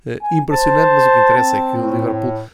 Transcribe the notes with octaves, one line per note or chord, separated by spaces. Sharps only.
G#5
C5 A5
C4
A2